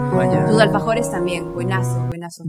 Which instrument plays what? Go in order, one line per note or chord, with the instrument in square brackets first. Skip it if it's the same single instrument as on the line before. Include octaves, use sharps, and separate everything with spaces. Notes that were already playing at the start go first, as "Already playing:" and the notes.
Already playing: [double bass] C#3 [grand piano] B3
[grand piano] F#3
D#3
D#3
D#3
C#4
F4
F4
[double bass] B2 [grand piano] B3
[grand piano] B3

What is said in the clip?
Vaya. Sus alfajores también, buenazos, buenazos.